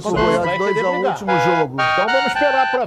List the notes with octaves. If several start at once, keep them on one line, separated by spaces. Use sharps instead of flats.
A3 C6 F#6
B5
B4 F5 G#5
D#5 G5 C#6 F6
F#5 A#5 F6 F#6
G5 A5 F#6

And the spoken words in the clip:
Perdeu pro Goiás 2 a 1 último jogo. Então vamos esperar para